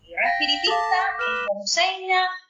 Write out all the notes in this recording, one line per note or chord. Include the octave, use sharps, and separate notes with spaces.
F5 G5 A#6 B6
A4 F5 A5 D6 A#6
B4 F6 E7 G7